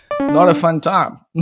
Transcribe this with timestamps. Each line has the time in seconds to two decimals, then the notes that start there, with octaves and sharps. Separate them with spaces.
0.11 D5
0.20 C#4
0.29 D4